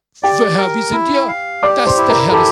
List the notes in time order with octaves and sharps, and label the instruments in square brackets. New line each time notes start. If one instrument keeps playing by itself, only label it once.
[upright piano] G4 G5 [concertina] D5
[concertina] A#4
E4
F5
[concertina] G4 [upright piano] D5 D6
[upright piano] C5 C6
[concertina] E4
[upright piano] A#4 A#5
A#5
[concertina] G4 [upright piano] A4 A5